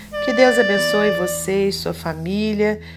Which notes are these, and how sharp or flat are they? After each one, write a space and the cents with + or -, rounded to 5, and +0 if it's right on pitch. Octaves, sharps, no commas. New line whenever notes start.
D5 +5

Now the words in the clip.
Que Deus abençoe você e sua família,